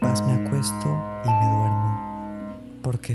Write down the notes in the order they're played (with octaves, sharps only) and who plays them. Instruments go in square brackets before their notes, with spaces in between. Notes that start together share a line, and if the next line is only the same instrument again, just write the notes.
[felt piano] G#2
[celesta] A5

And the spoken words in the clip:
paz me acuesto y me duermo, porque